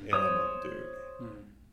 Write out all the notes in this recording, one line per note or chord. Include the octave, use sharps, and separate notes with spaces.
C5 C#5 D#6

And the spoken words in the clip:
elämäntyyliin. Mm.